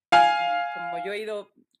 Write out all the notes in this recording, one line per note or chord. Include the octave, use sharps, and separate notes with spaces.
F5 G#5